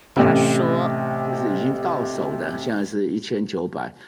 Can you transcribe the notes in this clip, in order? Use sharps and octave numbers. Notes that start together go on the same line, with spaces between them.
A1 C3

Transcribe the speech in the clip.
他说。就是已经到手的，现在是一千九百